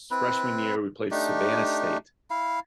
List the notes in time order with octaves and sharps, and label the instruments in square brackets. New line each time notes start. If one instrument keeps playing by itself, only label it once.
[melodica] C4 E4 B4
A3 D4 D#4 G4
E4 F5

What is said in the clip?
freshman year. We played Savannah State.